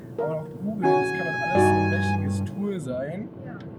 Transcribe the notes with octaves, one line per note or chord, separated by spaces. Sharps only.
A#4
C#4 F#4 G#5
G2 D#4 F#4 D5